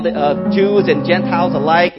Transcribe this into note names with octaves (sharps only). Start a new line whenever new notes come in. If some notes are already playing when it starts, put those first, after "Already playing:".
Already playing: A3
F#2 D#3
F#3
G#3
C4
E2 C3 E3 C#4
C#4
G#3
C4
E2 D#3 D#4
C#4
C4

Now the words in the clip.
the uh, Jews and Gentiles alike